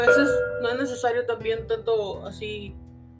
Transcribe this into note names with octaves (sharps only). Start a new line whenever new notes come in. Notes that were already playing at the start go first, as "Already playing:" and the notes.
B4 D5